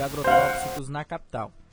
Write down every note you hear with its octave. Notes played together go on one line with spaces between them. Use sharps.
C5 F5 F#5